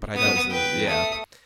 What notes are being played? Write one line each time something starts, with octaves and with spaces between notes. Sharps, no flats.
B3 D#6
B4 G5
A3 D#6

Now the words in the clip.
But I don't. Of- yeah. yeah.